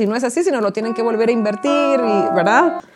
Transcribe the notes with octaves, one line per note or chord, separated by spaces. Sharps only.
F#4
F#4
E4
G3
F4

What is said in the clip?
y no es así, sino lo tienen que volver a invertir, y, ¿verdad?